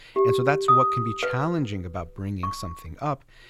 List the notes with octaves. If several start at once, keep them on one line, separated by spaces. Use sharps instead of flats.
G4
D#6
B4
C#6